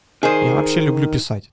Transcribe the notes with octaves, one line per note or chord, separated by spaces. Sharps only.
D#3 G#4 C5